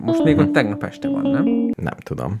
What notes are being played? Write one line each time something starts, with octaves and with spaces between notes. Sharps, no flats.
E4
D4
C#4
C#4
A#3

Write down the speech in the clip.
Most még ott tegnap este van, nem? Nem tudom.